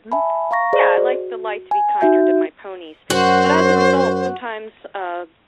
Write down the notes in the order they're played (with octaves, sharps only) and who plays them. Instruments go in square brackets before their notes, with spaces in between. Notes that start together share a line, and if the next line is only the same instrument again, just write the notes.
[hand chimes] E5 G#5 A5 B5
F5 A#5 C#6 A#6
G#4 C5 D5 D#5
F#4
G#5
D#4 F#4 E5 G6
[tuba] F#2 [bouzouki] F#4 [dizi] C5